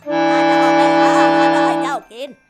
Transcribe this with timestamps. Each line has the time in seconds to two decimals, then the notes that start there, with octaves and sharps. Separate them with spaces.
0.06 E3 D4